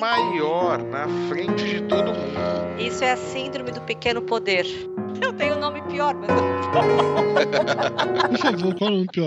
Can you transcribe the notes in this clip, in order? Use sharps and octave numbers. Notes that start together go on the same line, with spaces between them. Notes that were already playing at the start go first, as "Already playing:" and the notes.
B5
F3 A#5
A#2
F3
G#3
F2 D#5
F2
F#3
D#3
D#3
F#3
F#3
G#2
F#2 D5
F3
F#2 B4
D3 A#4
G#4
A#4
G#3 G#4
A#2
A#2 F#4
F3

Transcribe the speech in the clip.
maior, na frente de todo mundo. Isso é a síndrome do pequeno poder. Eu tenho um nome pior, mas eu não vou. Por favor, qual é o nome pior?